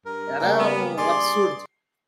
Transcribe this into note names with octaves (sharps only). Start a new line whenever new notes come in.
G2 A#4
C#3 G3 A#3
B3
G2 G#4 D5 C6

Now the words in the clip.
Era um absurdo.